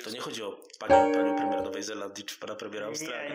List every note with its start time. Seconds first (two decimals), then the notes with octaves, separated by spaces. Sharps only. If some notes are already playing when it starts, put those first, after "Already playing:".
0.90 D4 A#4 C#5 G5